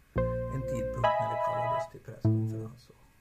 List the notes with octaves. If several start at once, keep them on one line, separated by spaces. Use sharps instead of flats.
A#1 C5
D#5 E5 G#5 B5
A2